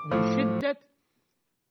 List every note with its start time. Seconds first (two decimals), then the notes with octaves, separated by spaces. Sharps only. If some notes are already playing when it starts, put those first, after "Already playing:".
Already playing: D6
0.11 A2 F3 A3